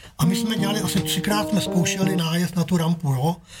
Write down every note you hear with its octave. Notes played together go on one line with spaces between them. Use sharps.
A#3
D#3
D#3
D#4
G3
D#3